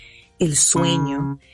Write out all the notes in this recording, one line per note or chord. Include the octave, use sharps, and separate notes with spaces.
C#3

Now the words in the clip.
el sueño